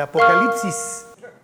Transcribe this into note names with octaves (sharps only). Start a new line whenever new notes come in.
A#4 F5 C#6 F6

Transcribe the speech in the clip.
Apocalipsis.